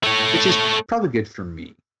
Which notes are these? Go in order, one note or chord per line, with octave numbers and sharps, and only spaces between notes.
A3 C#5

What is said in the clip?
which is probably good for me